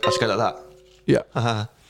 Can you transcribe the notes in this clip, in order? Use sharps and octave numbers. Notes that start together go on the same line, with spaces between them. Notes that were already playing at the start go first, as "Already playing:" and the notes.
F#4 C5 C#5 C6